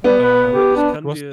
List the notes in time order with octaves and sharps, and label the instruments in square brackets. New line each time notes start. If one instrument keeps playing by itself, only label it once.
[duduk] G3 [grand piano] B3
[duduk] B4
G4
D4